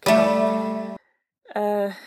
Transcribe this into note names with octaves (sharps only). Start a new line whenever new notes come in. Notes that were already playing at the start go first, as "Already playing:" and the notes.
G3 A3